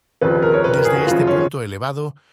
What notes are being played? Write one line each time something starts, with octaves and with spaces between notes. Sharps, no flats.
F1 D#2 C#3 F3 B4
A#4
C#5
B4
A#4
G#4
F#4
G#1 F#2 C#3 F3 F4
C#4